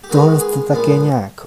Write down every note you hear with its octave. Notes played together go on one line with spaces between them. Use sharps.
G4
D#3 G#3 B3 F#4
G#4
A#2 F3 G#3 B3